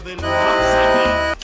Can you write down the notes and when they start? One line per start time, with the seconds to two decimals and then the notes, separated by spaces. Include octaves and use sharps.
0.23 G#2 C3 E4 D#5 F#6